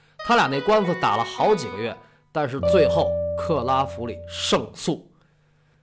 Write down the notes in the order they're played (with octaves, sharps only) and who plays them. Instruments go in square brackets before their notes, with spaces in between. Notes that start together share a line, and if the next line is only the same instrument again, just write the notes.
[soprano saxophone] D#5
B4
F#4
F#4
B3
[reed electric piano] F2 D5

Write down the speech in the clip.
他俩那官司打了好几个月，但是最后克拉弗里胜诉。